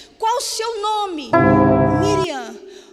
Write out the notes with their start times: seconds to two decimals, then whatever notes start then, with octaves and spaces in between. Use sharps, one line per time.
1.33 C#2 G#2 C3 D#3 E4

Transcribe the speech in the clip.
Qual o seu nome? Miriam.